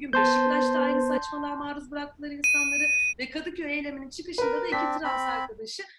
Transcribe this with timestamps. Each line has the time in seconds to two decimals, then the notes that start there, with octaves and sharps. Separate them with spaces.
0.13 B3 C5 A5 C6 G6
2.44 D#7
4.38 A#4 B4
4.72 C4 D4 B6
5.04 C4 B5